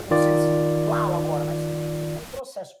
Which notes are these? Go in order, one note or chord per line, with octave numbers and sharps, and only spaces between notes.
D#3 F4 D5